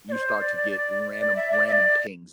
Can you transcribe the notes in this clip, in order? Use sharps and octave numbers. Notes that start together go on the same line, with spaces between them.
D5
C5
D5
D5
D5
D5
E5
D5
E5
D5